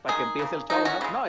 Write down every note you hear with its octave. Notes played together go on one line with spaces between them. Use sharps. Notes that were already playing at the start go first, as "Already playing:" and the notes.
D#3 G#3 D#4 G#4
C#3 A#3
D#3 F#3 A#3 D#4
C#4 F#4
C#3 G#3 C#4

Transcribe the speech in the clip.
para que empiece el show, ¿no? No,